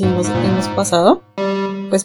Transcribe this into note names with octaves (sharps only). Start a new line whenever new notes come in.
G#2
G#2
A#2
G#2
G3